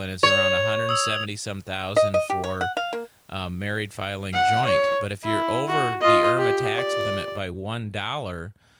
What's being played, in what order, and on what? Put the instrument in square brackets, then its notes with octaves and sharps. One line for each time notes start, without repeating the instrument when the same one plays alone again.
[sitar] C#5 [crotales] G#6 F7
[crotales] D#6 E6
[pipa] D#5
D#5
G4
C#5
F#5
F5
A#3
[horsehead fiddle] F#5
C#5
[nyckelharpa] E4
F#4
F4 D#5
G4
D5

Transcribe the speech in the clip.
and it's around 170 some thousand for um, married filing joint but if you're over the IRMAA tax limit by one dollar